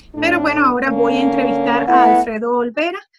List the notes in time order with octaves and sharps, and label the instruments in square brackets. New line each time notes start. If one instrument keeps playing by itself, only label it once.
[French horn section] A2 D4
D3 A#3 C#4
[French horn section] A3 B3 E4 [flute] F#5